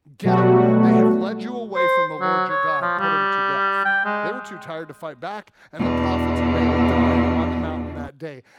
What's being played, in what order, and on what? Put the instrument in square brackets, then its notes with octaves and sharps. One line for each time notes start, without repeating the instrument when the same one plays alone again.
[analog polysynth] B2 F#3 G3 A3 F#4
[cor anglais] C5
F#3
C#5
F3
G3
G5
G#3
[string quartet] E2 B2 D4